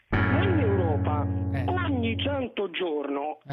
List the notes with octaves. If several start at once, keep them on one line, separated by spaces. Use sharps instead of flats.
F#2 A2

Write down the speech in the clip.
Ma in Europa Eh. ogni santo giorno Eh.